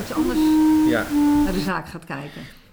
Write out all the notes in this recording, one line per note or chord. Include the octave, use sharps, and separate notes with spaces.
D#4
F4
D#4
D4